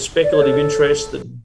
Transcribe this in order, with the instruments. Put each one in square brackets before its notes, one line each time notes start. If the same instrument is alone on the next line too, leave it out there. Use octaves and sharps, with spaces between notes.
[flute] D5
C#5
A4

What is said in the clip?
speculative interest that